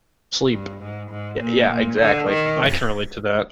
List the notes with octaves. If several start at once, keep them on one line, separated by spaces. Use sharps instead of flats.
G2
G#2
G#2
A#2
A#2
D3
D#3